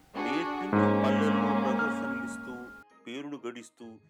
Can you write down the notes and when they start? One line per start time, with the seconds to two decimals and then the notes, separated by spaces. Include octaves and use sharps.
0.15 D4 F#4 G#4
0.73 G#2 G#3 A#3 C#4
1.79 F6